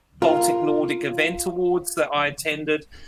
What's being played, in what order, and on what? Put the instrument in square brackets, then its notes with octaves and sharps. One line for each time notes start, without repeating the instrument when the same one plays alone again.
[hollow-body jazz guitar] F4 A#4